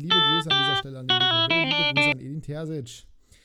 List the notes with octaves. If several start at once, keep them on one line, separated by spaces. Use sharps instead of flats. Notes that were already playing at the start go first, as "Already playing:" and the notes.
A4
G4
F#4
F#4
E4
E4
C4
D4
D4